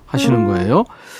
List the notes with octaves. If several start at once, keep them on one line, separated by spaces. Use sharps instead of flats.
C#4
A#3
F4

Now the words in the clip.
하시는 거예요.